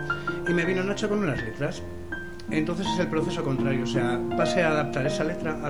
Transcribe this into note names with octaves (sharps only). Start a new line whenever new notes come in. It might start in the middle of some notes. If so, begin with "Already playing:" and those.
Already playing: D3 F3 G6
F6
F3 F6
G6
C3 A#6
F3
A#6
F3 A6
F2
F3 G6
A2
A2 A#5
F3
A#2
F3
A#2 F5
D#5
F5
F3
G3 D#5
A#2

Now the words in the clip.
y me vino Nacho con unas letras. Entonces es el proceso contrario, o sea, pasé a adaptar esa letra a